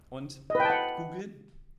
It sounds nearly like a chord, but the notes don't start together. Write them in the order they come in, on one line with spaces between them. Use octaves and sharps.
D#5 B4 G5 A5 F#5